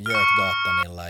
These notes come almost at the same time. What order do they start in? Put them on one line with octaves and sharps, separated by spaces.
F6 C#7 C#6